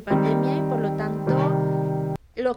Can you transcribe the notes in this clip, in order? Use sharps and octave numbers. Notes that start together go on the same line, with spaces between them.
D#3 G3 C4
C3 D#3 G3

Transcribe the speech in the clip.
pandemia y por lo tanto lo